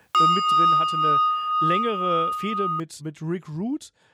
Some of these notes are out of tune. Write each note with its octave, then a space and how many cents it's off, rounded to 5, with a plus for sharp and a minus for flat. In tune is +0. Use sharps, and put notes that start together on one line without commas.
D#6 -5